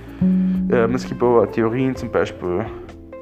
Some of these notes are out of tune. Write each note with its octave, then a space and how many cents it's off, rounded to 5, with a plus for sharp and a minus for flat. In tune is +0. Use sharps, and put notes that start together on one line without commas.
F#3 +5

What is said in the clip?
Ähm, es gibt aber Theorien, zum Beispiel